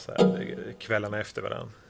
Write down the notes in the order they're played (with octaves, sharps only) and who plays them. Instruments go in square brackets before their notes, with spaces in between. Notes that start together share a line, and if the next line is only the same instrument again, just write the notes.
[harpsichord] D#3 F#3 G#4 A#4 B4 F5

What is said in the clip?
så här, kvällarna efter varandra.